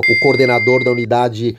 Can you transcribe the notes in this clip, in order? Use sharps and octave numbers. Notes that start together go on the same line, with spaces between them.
C7